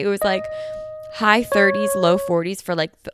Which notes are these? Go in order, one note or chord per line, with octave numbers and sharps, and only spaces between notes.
D#5
C#5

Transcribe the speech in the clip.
It was like high 30s, low 40s for like